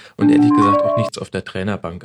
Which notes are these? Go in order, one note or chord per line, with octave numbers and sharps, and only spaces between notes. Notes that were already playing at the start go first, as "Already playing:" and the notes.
D4
F#5
C6
C#6
D5
E5